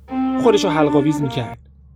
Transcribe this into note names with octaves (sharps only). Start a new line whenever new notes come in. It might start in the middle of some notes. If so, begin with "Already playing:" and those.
C4
D4
A#3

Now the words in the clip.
خودشو حلقاویز می‌کرد.